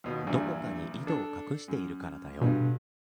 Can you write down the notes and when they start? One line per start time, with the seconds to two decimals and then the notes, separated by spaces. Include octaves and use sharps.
0.04 D#2 B2
0.27 A#1 E2 G2
1.07 D4 A4
1.68 F#2
2.41 G2 B2 D3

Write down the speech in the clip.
どこかに井戸を隠しているからだよ。